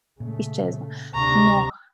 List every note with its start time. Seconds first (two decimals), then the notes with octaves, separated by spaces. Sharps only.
0.20 A#2 C#3 A3
1.14 D1 C3 D4 A#5 C#6